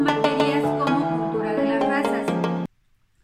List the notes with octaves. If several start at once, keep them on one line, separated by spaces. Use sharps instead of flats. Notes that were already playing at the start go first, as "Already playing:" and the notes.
Already playing: D3 E3
D4
A3
D4
D3 D4
D2
E3 C#4
E3
A3
C#4
G#3 C4
G#3 A#3
F3 A#3
A#3